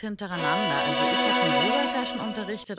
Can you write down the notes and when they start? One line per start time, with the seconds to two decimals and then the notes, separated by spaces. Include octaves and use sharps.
0.31 B3 E4 C#5 F#6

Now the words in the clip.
hintereinander. Also ich habe eine Yoga-Session unterrichtet